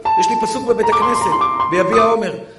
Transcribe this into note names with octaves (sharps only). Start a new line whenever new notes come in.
A5
A#5
D6
C6
C6
A#5
C6
D6
C6
D#6
D6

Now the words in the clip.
יש לי פסוק בבית הכנסת, ביביע עומר.